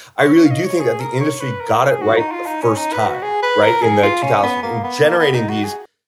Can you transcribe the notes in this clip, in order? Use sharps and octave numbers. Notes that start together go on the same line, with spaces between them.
C#5
C#5
F5
D#5
C#5
G#4
A#4
C#5
B4
A#4
G#4
F#4
D#4
F4
D#4
C#4
D#4
B4
F#4
G#4
B4
A#4
G#4
F4
C#4
B3
A#3
B3
A#3
B3
D#4
F#4
G#4